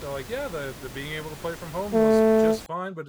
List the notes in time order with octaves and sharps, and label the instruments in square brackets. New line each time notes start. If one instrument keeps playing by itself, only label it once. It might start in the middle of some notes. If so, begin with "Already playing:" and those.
[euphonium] A3